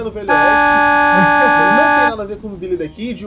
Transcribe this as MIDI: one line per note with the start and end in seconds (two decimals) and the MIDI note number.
0.29 2.08 62
0.29 2.08 80